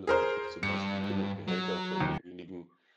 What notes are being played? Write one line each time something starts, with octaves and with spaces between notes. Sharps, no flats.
G#4 A#4 C5
G2 C#7
F#3
D#2